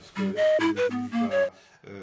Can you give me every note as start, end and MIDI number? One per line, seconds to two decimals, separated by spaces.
0.16 0.30 55
0.36 0.57 75
0.60 0.70 64
0.76 0.86 71
0.91 1.06 59
1.11 1.25 58
1.31 1.43 73